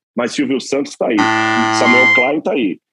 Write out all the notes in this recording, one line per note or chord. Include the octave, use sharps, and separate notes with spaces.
A2 D4
C6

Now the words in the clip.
mas Silvio Santos está aí, Samuel Klein está aí.